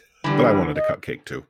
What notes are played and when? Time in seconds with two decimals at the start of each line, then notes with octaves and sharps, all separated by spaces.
0.24 D3 E3 G3
0.76 D#5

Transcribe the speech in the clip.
But I wanted a cupcake too.